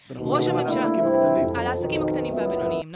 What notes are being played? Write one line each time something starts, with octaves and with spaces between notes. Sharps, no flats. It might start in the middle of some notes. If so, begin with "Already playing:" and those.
D#2 B2
A3 A#3 D4 E4
G2 C3 C4 E4
F2
B1 F2 B2 D#3
F#1 C#2 F#2 B3 E5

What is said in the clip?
ואנחנו מדברים הממשל... על העסקים הקטנים, לא? על העסקים הקטנים והבינוניים, כן.